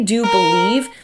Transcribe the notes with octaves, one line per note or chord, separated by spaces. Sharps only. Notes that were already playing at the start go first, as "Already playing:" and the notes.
A#4